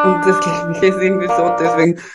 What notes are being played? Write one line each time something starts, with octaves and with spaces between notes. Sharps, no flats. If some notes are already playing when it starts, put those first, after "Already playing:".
Already playing: D4
A#3
A#3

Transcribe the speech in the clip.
und das Gleiche ist irgendwie so, deswegen